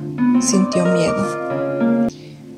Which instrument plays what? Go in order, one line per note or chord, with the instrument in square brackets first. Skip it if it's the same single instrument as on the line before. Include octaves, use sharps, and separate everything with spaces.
[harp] B3
C4
D5
D#5
A#4
D6
F4
C#3
A#3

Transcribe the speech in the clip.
sintió miedo.